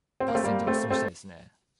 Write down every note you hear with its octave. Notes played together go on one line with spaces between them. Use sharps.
C4
A#3
A3 C4
G3 A#3
A3 C4
A3 C4